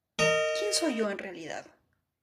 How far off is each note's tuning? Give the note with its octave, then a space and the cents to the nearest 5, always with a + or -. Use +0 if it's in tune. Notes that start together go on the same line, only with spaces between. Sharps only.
A#4 -30 D#5 +0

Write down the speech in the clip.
¿Quién soy yo en realidad?